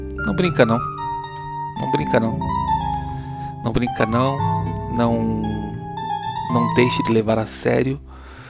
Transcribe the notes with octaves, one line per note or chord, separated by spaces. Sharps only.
F#2 D3 F6
E6
D6
D#6
A#5
A#5
A5
F2 C#3 E3
A#5
B5
A#5
A5
G#5
G5
C#6
C6
A#5
G#2 E3 A5
G#5
A5
G#5
A5
A#5
A2 E3 C6
B5
A#5
B5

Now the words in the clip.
Não brinca não. Não brinca não. Não brinca não. Não, não deixe de levar a sério